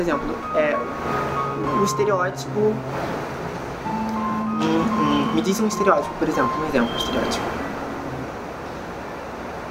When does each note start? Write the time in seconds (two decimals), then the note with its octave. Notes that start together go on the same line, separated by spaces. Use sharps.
0.11 A#3 C#6
0.43 D#6
0.58 A#3
0.73 C#6
1.05 C#3 D#6
1.29 D#6
1.36 C#6
1.51 C#3
1.67 C6
1.98 C3 A#5
2.46 C3
2.91 C3
3.39 F3
3.85 A2 A5
4.16 C6
4.31 A2
4.47 D#6
4.78 A2 C#6
4.92 C6
5.05 C#6
5.24 A#3 C#6
5.71 F#3 C6
6.02 A#5
6.19 F#3
6.34 C6
6.65 A#3
7.11 A#3
7.58 C#4
8.05 C3